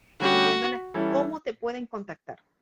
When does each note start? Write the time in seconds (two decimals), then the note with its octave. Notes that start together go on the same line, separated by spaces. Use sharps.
0.20 D3 G3 C#4 F#4 G4
0.94 E3 G3 C#4 E4 A4